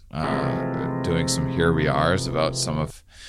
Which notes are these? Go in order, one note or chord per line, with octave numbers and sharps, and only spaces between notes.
C3 E3 F3 G#3 A3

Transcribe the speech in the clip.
uh, doing some here we are's about some of